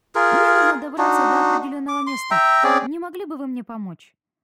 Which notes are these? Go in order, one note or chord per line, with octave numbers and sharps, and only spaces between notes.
F4 G#4 A#4
D4 D#4 F#4
D6
C6
E5 G5 A#5
C4 C#4 G#4 D5